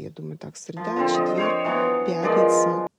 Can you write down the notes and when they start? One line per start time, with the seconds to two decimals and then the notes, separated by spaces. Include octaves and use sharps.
0.77 F3
0.96 D3 C4
1.15 D#5
1.37 C5 C#5 G5
1.65 E3 F#3 B3 C#5
2.22 D#3 F3 G#3 D5